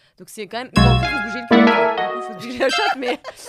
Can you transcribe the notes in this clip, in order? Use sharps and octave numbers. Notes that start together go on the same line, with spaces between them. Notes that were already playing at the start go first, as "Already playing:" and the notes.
B1 G#3 F4 F#4 E6 G#6
F5 G#5
G#3 A#3 E4 D5 E5 F#5
A4 A#4 E5 G#5
F#4 D#5
F5 E6 G6